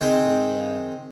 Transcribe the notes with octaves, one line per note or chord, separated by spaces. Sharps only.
D#3 G#3 C4 G5